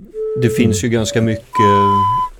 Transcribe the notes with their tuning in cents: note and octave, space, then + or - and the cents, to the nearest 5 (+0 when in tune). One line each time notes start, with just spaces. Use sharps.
A4 -20
D5 -45
B5 +30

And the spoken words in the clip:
det finns mm. ju ganska mycket